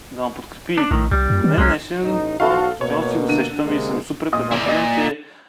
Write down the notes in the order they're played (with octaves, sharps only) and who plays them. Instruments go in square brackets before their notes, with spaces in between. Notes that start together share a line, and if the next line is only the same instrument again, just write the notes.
[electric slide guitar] D4
[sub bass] A#1 [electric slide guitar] A2 D#3
[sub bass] C2 [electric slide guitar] G3
[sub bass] F#2
D#3
[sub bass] C2 [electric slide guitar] G#3 A#3 C#4
[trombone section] A1 D#4
[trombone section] B1 F#4 [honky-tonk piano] A4 F5
[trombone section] B2 A#3 [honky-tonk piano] C#5
[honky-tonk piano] D3 D#7
[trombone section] C3 G#3 A#3
[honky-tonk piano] A#2 D#5 D#6
[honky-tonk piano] F#1 [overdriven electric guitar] E4 D5
[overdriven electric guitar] A#2 [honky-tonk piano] D5 D#5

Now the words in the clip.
Да ме подкрепи. И до днес днешен това постоянно си го сещам и съм супер признателен, че